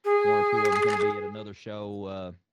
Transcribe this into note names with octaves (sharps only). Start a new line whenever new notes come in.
G#4